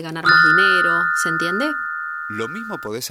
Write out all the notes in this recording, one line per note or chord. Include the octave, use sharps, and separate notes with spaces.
D#6 F6 F#6 A6